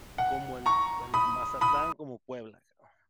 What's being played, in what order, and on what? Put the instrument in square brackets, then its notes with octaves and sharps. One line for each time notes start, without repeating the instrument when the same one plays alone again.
[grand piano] F#5
A#5 C#6
B5 D#6
B5 D#6